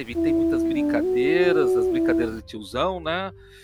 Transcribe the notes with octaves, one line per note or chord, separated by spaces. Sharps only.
E4
D4
F#4
E4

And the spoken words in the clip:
Evitei muitas brincadeiras, as brincadeiras de tiozão, né?